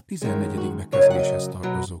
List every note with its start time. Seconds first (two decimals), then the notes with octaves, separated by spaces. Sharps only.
0.22 F#2 D#3 G#3
0.57 F#4
0.92 F#2 C#3 F#3 C#5
1.02 D#5
1.10 F#5
1.19 D#5
1.63 B2 F#3